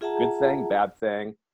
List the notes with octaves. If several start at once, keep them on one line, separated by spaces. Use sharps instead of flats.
F4 G#4 E5 F#5 A5 A#5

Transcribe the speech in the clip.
good thing, bad thing,